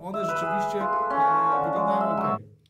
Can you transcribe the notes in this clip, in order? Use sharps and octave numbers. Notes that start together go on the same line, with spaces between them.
E5
B4
G#4
F4
A4
C#4
A5
D3
G#3
E5
F#3